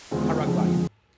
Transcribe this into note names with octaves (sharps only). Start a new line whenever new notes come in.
E2 D3 G#3 C4 F4
F2 D3 F3 G#3